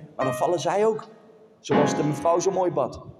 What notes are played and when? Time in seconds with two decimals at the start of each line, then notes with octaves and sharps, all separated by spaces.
0.20 D#5 C6 D6
1.71 C#3 E3 F#3 G#3 C4